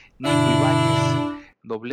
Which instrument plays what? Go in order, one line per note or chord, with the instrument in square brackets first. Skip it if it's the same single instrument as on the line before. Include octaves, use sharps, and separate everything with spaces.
[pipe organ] G2 B2 D3 [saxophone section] D4 E4